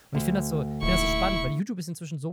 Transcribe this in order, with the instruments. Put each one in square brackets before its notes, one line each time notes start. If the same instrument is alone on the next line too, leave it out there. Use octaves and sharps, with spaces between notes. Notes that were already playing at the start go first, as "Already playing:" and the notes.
[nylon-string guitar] D2
[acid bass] D#1 [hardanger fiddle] E4 C#6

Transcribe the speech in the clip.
Und ich finde das so, ich finde das so spannend, weil YouTube ist inzwischen so